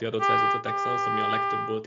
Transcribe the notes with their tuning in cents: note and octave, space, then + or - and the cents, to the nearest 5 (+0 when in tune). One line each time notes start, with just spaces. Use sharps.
G4 +25
G4 +25